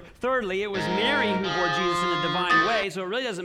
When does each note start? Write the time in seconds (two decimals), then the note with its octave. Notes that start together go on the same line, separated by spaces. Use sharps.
0.74 G#2 A#4
1.44 F3 G#4
1.79 C6
2.50 A3 F#4 C5 D#6 A6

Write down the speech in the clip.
Thirdly, it was Mary who bore Jesus in a divine way, so it really doesn't